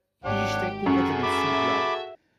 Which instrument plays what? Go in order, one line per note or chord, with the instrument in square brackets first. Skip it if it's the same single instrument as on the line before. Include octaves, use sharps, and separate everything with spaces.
[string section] G#1 G4 [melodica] D4 [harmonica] C#5 F#5
[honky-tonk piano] F#2 [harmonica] F#4 G#4 A4 [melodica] C#6
[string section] E5 [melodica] B5 D6